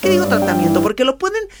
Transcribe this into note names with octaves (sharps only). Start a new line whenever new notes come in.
G2 C#5
G2 D5
G2 G5
E3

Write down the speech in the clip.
qué digo tratamiento? Porque lo pueden